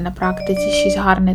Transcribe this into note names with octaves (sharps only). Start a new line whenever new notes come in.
F#3 D#5
D5
D4 D5
D5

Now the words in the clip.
на практиці щось гарне